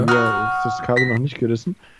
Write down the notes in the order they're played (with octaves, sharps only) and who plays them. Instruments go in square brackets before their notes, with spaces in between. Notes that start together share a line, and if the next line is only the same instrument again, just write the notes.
[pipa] F#3 F#4 [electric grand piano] D#6 F6
[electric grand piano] A#6 B6